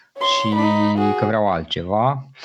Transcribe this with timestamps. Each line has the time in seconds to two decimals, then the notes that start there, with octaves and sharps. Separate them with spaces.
0.17 C#5 C6
0.55 D#4 B5
0.98 F#4 G#4